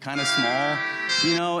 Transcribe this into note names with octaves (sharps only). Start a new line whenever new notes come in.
A3 E4 G4 F5
A#3 C5